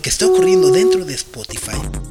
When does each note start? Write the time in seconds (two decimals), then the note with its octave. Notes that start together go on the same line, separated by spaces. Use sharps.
0.21 F#4